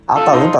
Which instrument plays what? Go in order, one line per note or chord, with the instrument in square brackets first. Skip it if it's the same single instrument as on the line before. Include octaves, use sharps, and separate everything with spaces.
[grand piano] F4 [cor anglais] A4
[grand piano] D#4 [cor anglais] C5